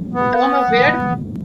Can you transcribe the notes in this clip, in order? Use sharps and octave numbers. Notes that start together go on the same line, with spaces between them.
B3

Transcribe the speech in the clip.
Então, ao meu ver,